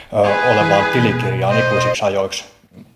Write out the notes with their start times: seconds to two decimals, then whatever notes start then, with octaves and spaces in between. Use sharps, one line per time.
0.24 G#4 B4
0.60 E3
1.01 B2
1.50 C5 D#5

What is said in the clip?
olevaan tilikirjaan ikuisiksi ajoiksi